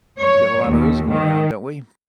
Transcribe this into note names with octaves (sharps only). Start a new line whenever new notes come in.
C#5
D#2
D#3